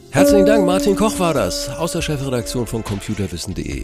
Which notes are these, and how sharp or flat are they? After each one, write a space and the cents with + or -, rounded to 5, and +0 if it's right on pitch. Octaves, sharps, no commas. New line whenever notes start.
D4 -45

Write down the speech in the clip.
Herzlichen Dank, Martin Koch war das, aus der Chefredaktion von computerwissen.de.